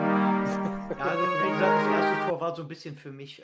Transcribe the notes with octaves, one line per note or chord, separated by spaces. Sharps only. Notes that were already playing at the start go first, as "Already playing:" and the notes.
Already playing: D#3 G3 A#3
C#5
D#3 G#3 A#4
G4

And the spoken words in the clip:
Ja. ja, also wie gesagt, das erste Tor war so ein bisschen für mich.